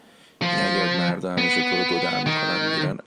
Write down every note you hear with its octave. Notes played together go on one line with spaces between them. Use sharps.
F3
B3
D#3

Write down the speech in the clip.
این اگر مرد همیشه تو رو دو در می‌کنن میرن.